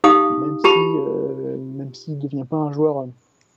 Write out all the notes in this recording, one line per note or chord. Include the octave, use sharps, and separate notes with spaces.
D#4 G4 F5 D#6
F4 G4 A5 B5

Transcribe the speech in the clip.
même si, euh, même s'il devient pas un joueur,